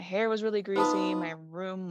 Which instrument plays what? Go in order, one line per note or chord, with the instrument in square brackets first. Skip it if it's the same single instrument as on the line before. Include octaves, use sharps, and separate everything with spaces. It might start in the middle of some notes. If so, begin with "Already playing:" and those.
[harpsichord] B3 F4 B4 [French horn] D#4 [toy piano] C5 A5 D#6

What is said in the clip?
hair was really greasy. My room